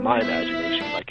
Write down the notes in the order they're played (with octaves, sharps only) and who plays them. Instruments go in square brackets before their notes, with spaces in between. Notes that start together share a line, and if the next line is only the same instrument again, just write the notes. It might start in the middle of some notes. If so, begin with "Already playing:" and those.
Already playing: [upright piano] B3 C4
[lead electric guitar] E4
D4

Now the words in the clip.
my imagination, like